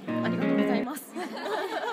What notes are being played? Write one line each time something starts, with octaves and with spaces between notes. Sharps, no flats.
A#2 D#4
F3
G#3 C#4
G#3